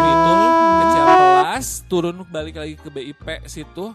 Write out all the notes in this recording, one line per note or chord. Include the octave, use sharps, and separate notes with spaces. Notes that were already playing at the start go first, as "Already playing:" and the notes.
Already playing: E4
F#4